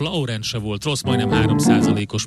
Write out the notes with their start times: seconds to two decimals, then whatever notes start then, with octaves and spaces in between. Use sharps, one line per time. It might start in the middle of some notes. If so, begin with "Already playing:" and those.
1.04 G2 G3 B3
1.31 D#2 A2 D#3 A4 A5
1.48 A#2 D3 G#3
1.65 F#3 A#3 B3 D4 F4
1.80 G#2 E3 G#3 A3 C#4